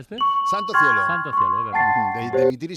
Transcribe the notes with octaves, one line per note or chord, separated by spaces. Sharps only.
C#6 F#7
G5 C6 C#6 F6 G#6 A6
C6 C#6
F#5 G5 A5 A6 C7
G4 C5 C#5